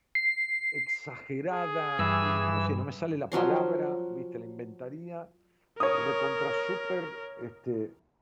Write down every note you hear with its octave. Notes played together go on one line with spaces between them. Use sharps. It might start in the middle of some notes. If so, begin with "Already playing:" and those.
C7
G#4
G2 E3 E6
F3 F#3 C#4 C6
A#4 C#5 D#6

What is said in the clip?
exagerada, y no sé, no me sale la palabra, viste, la inventaría, recontra super este,